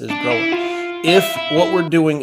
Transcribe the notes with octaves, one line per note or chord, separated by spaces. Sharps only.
D4
E4
F4
F4
E4
E4
E4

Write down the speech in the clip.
is growing. If what we're doing